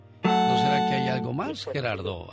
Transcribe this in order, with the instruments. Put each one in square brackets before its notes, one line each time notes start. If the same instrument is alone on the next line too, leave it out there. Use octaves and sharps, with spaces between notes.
[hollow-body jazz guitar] F#3 A3 [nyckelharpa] F#5 A5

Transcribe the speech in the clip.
¿No será que hay algo más, pues, Gerardo?